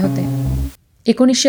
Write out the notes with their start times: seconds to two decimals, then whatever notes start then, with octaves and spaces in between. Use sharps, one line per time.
0.04 C3 C#4
0.25 C3
0.45 C2